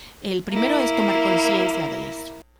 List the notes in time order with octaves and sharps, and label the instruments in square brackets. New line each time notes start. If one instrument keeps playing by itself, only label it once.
[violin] A#3 E4